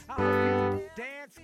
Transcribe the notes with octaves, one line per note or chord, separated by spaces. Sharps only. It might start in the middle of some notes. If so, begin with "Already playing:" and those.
G2 B3 G4 A4 B4